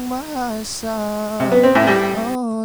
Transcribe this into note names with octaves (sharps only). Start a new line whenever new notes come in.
C3
B3
C4
A2
G3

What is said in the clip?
Maha Esa. Oh